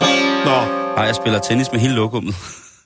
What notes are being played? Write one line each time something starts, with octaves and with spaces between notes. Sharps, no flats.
F3 G3 C#4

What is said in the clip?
Nå, Nej, jeg spiller tennis med hele lokummet.